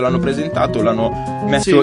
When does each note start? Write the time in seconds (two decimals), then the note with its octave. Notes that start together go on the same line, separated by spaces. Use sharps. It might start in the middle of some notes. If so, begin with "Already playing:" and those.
Already playing: B4
0.08 F3
0.23 A#3
0.31 C#5
0.37 F#3 D5
0.52 B2
0.58 D#5
0.68 F#3
0.77 D#5
0.82 F#3
0.97 C3 G#5
1.12 C3
1.27 C4
1.41 G#3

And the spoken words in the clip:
l'hanno presentato l'hanno messo